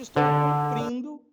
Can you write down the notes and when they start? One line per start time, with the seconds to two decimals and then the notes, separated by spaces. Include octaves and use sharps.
0.16 D3